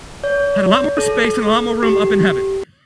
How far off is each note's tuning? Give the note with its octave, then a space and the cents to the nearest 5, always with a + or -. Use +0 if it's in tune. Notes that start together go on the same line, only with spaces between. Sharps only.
C#5 +40
A4 -35
G4 -15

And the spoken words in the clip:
had a lot more space and a lot more room up in heaven.